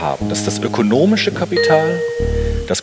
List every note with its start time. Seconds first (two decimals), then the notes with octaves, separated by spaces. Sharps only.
0.21 G#2
1.57 A#4
2.20 D1